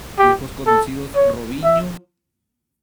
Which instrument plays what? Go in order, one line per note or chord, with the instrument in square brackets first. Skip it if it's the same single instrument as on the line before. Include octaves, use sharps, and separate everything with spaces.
[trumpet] G4
A4
C#5
E5